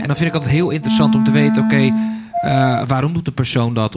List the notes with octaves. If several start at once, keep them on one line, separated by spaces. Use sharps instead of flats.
G2 D3
A3
F5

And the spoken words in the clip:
En dan vind ik altijd heel interessant om te weten... oké, eh, waarom doet een persoon dat?